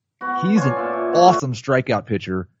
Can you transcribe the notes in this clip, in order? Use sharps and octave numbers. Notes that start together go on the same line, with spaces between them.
B3 F#4
D4 F4 C#5 G#5
A#2 E5
A3 F#4